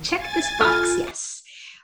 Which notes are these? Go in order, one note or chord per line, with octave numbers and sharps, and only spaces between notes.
G#5 A6
F4 A4 B5 F6